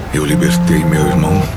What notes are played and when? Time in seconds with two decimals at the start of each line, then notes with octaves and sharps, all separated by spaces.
0.24 F3
0.80 F3
0.95 D#3
1.08 F3
1.22 D#3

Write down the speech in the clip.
Eu libertei meu irmão